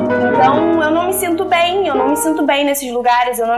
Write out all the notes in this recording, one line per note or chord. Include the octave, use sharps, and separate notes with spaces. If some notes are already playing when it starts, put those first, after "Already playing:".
Already playing: A#1 G#2 F#3 B3 D#4
B4
B4
A#4
G#4
G#4
A#4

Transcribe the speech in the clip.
Então, eu não me sinto bem, eu não me sinto bem nesses lugares, eu não